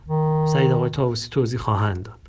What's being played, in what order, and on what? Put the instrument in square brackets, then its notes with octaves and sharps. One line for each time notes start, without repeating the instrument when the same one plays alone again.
[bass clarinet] D#3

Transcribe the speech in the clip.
سعید آقای تاوسی توضیح خواهند داد.